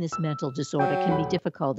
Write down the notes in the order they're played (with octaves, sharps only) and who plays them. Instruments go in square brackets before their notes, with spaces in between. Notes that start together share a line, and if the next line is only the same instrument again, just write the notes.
[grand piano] E6
[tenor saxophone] F#3 [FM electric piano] G5
[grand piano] D#1 F#5 B5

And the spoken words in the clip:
this mental disorder can be difficult